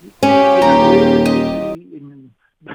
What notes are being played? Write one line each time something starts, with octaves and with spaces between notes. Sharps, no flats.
C#4 F4 G4
D#1 A#5
D#5